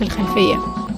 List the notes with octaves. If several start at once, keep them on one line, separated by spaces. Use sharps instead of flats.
E3
A3
F#4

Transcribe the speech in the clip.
الخلفية.